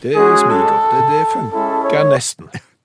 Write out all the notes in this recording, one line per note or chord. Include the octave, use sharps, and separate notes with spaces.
G#3 C#4 F#4 G#4
A4
G#3 C#4 E4 A4
C#5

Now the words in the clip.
Det er i smiger. Det, det funka nesten.